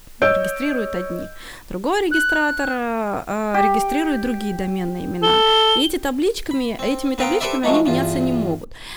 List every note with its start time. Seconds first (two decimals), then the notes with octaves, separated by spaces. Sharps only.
0.22 C#5 D#5 E6 G6 D7
2.11 F#6
3.54 G4
5.23 A4 G7
6.51 B5
6.79 C4
7.18 B3 C4 B4 F5 G5 A#5
7.41 G4 A4 B4 C5 D5 E5
7.63 F3 F#3 G#3 A3 D4 D#4
7.86 E2 G2 F4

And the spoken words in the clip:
регистрирует одних. Другой регистратор э, регистрирует другие доменные имена. И эти табличками, этими табличками они меняться не могут.